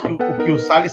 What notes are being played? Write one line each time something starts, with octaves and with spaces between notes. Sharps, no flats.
B3 A4 B4 F#5 G5
B3 D#4 A#4